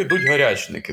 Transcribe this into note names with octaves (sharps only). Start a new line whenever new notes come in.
G#6
C7
B6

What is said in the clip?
йдуть гарячники.